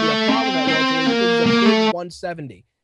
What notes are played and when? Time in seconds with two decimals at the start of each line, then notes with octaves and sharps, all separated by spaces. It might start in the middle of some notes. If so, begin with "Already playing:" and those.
Already playing: A3
0.29 C4
0.68 C4
1.06 A#3
1.46 A#3
1.66 A3